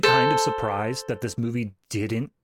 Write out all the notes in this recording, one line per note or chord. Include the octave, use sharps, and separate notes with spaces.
A4 C5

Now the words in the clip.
kind of surprised that this movie didn't